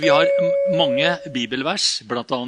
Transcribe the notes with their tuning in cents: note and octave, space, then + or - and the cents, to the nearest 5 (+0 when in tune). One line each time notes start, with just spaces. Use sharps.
C#5 +10